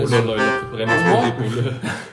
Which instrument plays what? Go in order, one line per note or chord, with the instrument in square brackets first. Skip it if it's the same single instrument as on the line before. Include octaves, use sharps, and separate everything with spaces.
[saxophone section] B2
[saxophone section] C3 [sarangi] G4
[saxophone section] F2 [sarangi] A4
[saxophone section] F2
E2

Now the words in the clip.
Oh là là, il a préparé un Pour moi- pour le.